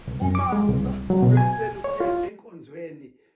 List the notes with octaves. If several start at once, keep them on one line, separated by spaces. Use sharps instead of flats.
C2
F#2
D6
G#3
C2
F#3
B2
G#5
C#5
F4